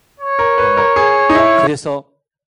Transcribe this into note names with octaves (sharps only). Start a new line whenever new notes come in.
C#5
A#4
B4
A#4
G#4
D#4
E4